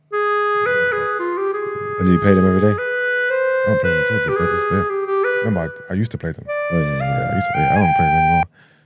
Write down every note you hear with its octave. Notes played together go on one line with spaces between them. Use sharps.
G#4
B4
G#4
F4
G4
G#4
B4
C5
B4
G4
G#4
G4
G4
B4
D5
F5
G5
G#5
G5